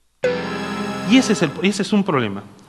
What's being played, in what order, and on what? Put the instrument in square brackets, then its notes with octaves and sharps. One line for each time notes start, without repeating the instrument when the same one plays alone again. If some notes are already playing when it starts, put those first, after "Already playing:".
[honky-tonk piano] F1 [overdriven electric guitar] C3 G3 [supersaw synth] G#3 E6 G#6 [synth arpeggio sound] B4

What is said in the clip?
Y ese es, un problema.